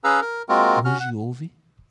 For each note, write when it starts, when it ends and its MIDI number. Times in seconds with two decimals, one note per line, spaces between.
0.04 0.20 61
0.04 0.20 68
0.04 0.20 71
0.04 0.20 77
0.04 0.20 82
0.04 0.20 88
0.21 0.42 70
0.49 0.79 56
0.49 0.79 58
0.49 0.79 60
0.49 0.79 65
0.49 0.79 66
0.49 0.79 70
0.85 0.98 61
0.85 0.98 66
0.85 0.98 89
1.00 1.09 78